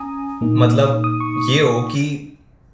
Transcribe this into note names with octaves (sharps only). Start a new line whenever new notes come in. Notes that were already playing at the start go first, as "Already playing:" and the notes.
Already playing: C#4 G#5 A#5 D#6
A#2 A#3 D#4
D#6
C#6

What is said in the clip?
मतलब ये हो कि